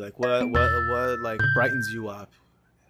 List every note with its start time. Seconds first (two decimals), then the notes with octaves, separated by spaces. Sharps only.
0.23 D#5 G#6 A#6
0.41 B3 D7
0.55 E2 B2 E6 A6
1.39 A2 C#3 G6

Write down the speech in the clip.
Like what what what like brightens you up?